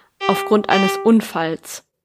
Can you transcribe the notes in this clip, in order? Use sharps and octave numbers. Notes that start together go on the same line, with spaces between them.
G4
G4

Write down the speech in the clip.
aufgrund eines Unfalls